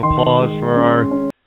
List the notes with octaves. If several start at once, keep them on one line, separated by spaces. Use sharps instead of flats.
D#3 C6
G#3
C#4
C#4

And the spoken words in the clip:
of applause for our